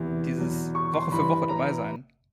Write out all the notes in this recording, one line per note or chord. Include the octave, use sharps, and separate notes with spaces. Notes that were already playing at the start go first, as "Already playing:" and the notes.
Already playing: E2 C3 E3
E2 B2 F#3
C#6
C6
G2 E3 B5
A#5